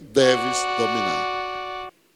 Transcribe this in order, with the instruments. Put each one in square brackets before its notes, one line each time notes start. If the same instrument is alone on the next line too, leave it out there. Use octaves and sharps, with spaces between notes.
[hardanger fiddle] F#4 D5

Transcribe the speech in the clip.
deves dominar.